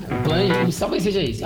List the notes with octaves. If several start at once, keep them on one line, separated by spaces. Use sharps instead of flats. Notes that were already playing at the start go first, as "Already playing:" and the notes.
B2
B2
B2 B4